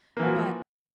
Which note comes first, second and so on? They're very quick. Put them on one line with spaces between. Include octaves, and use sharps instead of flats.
A#3 E3 F#4 F3